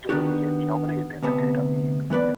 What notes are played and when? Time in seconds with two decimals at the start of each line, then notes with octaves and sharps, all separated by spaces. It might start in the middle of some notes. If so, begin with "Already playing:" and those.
0.09 D#3 E3 B3 D4 F#4 G4
1.23 D2 C3 B3 A5
2.10 E3 B3 B4 D5